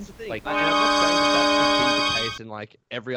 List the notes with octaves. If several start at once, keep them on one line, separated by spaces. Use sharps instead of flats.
G#3 D4 C#6 D#6 G6